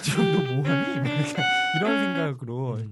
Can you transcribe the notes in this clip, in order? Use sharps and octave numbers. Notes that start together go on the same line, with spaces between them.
G4
C#4
D4
F#5
C#4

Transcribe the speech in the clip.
지금 너 뭐 하니? 막 이렇게 이런 생각으로 음.